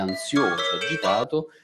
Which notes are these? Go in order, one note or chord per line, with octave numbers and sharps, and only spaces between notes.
E5
C#6 D6 F6 G#6 C#7
A#4 C#5 E6 B6
A4 G6 C#7 D7 E7 F#7
D5 E5 A#5 B5 C#6 D6